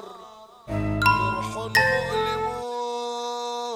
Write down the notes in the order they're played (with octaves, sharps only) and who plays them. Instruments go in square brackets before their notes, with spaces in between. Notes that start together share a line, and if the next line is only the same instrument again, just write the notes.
[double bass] G#1 D#4 [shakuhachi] E5
[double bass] A2 [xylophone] B5 F6 [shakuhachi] C6
[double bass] F1 [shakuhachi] C5 [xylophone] A5 A6 A#6
[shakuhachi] A4